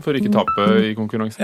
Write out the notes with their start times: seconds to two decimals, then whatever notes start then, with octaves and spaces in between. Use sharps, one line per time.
0.20 G#3
0.48 E6
0.66 G3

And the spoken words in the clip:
for å ikke tape i konkurransen?